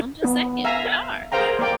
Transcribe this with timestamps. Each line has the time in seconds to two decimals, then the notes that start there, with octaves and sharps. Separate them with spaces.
0.24 B3
0.64 E5 F5 G#5 A#5
1.32 G#4 A#4 C5 F5 G5 A#5
1.59 A#3 A#4 D5 G5